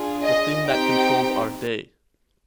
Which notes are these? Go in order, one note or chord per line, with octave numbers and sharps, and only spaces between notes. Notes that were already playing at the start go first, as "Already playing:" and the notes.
Already playing: D4 F4 G#4
D#5
C4 D#4 G4 G5